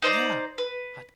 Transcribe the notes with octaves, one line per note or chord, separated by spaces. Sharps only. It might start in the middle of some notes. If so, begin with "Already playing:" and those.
D#4 C5 D5 A#5
B4